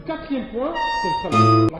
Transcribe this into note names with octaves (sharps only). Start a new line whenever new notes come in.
A#5
A2 F4 D#6